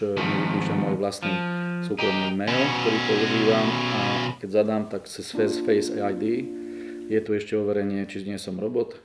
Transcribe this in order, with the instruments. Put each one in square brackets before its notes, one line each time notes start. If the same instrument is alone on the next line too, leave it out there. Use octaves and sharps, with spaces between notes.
[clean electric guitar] G#2 D#3 F3 A3
F3
D#4 G4
[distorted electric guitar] B2 C#4
[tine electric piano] A#3 D4 F4